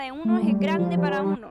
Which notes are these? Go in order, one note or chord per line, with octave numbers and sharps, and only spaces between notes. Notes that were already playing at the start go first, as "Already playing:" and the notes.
A3
G3
G3
F3
G3